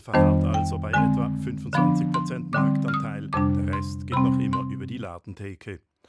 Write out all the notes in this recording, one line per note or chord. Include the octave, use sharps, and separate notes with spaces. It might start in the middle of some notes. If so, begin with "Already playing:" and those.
F2 D#3 G3 B3 D4 C5
G5
D3 G#3 C4 G#5
D3 F3 B3 D4 B5
C6
D3 G3 C4 D6
F6
D#6
F2 C3 G3 D4 D6
C6
C3 G3 C4 B5
C6